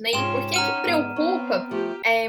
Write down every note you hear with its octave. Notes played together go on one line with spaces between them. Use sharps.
G#2 C3 C#4 F4 G5 C6 E7
C#4 D#4 F#5 A#5 F6 D#7
G#2 D3 B3
B3 C4 C#5
F3 A3 G4